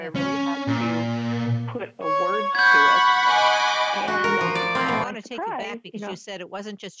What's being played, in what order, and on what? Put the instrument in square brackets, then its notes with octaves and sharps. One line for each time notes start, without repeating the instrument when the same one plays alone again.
[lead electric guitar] C#4
A#2
[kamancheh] C#5
[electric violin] F#5 B5 [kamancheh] C#6 [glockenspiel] G6 G#6
[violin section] D#5 G#5 D6
[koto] F#4
A#4
F3
D5
C4
B2